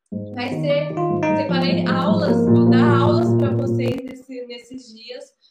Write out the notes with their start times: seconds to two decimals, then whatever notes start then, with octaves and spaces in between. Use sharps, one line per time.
0.12 G#2
0.31 B3
0.51 D#3
0.70 D#3 D5
0.90 D#3
0.97 F4
1.10 G#2
1.23 D#4
1.29 G#2
1.49 F3 B3
1.68 G#2
1.88 G#2
2.08 G#2
2.28 A#3
2.47 A#2
2.67 A#3
2.86 A#2
3.06 A#2
3.26 A#2
3.45 A#2
3.65 A#2